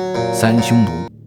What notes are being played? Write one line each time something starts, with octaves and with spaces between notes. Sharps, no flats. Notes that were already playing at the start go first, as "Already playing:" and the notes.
Already playing: F#3
A#2
A#2